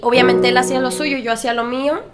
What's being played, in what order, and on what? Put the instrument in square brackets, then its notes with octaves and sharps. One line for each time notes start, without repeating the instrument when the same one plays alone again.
[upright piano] B2 F#3 A#3 D#4 F#4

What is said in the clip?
obviamente él hacía lo suyo, yo hacía lo mío.